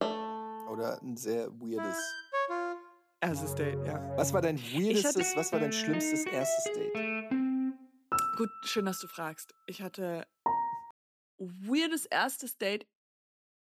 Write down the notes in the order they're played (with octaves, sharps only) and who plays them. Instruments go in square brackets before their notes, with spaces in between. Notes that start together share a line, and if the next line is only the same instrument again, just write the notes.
[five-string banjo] A3
[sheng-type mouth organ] E4
G6
C#5
F4
[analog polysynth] F#2 C#3
[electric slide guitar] F#4
A3
D#4
F#4
E5
G#4
A3
C4
[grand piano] E6
A#5